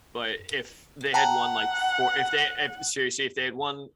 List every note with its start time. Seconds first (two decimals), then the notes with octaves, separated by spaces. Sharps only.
1.14 F#5 G5 A5 A#5